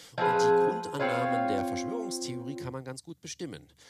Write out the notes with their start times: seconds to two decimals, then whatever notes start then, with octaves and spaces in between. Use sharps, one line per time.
0.18 F3 C4 G#4 B4
1.00 C4 F4 C#5 F5